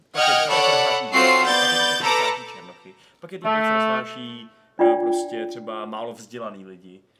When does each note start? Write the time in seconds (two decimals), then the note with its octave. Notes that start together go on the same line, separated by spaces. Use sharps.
0.17 D#5 F#5 G5 F6 G#6
0.49 A4 C#5 D5 F#5 B5
1.13 C4 F4 F#4 A4 C#5 C7
1.47 B3 D5 G6 A6
2.02 A4 B4 A#5 D6 A#6
3.44 A3
4.79 D4 F4 D5 G5